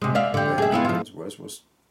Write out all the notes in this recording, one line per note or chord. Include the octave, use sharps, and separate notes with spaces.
C3 G#3
D5 E5 F5
D3 G4
G#4 E5
B3 E4 F4
F3 F4